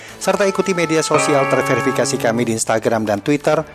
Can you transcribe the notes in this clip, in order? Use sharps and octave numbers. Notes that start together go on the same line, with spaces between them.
A4
C#3 G4 C#5 D#5